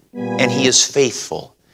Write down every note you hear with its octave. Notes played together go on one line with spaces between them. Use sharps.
A#2 G3 B3 G#5 B5